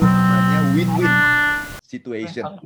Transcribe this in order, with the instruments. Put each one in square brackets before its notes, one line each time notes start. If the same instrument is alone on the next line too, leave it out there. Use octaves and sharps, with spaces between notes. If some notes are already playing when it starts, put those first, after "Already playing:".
[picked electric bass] B2 F#3 [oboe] C4
[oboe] D4